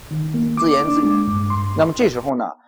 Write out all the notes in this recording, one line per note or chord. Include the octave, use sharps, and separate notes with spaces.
D#3
A#3
A#3 D6
D4
G#3
G2
C6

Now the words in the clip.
自言自语。那么这时候呢，